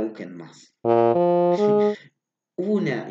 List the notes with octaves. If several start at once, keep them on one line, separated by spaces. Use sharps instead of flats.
A#2
F3
G#3